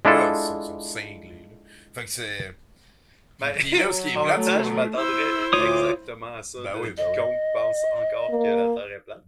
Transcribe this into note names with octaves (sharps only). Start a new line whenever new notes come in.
G#3 D4 E4 F4 A4
F#3
A3
E4 C5 E6
D2 F4 C#5 D6 D#6
D#5
A#3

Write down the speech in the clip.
Non, ils sont cinglés, là. Fait que c'est... Ben, Puis là, ce qui est en même plate, temps, je m'attendrais exactement à ça Ben de oui, ben quiconque pense encore que la Terre est plate.